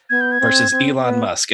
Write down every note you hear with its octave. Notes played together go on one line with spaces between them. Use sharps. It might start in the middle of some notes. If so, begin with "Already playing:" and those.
B3 G#6
G6
G#6
C4
C4
C4
B3